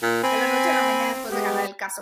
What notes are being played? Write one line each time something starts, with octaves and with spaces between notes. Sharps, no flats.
A#2
C4 G#5 B5
G#3 B3 G4